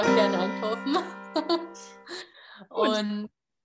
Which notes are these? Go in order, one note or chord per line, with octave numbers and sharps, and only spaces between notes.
G3 C4 A#4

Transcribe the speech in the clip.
auch gerne einkaufen. Und